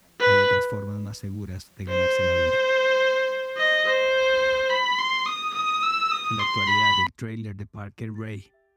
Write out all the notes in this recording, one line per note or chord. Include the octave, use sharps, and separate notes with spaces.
B4
C5
D#5
C5
B5
C6
D#6
D#6
E6
D#6
C6
B5